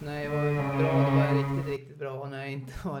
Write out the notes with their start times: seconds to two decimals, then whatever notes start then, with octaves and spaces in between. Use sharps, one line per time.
0.25 D3
0.59 C#3